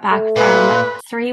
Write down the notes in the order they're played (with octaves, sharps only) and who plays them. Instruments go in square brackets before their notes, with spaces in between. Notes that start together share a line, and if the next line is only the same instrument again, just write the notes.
[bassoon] A3
[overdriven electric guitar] A#2 [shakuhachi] B4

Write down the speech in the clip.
back from three